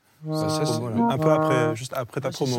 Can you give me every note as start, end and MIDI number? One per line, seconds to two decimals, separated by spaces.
0.20 0.77 51
0.93 1.09 58
1.15 1.69 51